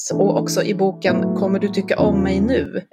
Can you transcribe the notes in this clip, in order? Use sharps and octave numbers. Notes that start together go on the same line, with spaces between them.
E3 A3 D4
A2 F#3 B3 E4
E2 C#3 F3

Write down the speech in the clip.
Och också i boken Kommer du tycka om mig nu?